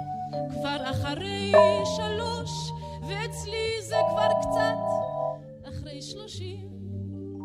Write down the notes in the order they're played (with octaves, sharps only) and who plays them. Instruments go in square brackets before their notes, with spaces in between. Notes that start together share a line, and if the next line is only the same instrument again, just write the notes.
[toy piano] D#5 E5 B5
[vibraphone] D#5 E5 F#5 G5 B5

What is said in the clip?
כבר אחרי שלוש, ואצלי זה כבר קצת אחרי שלושים.